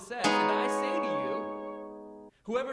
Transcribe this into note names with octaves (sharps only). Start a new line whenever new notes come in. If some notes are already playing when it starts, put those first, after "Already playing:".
G#3 B3 D#4 C#5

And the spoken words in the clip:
says, And I say to you, whoever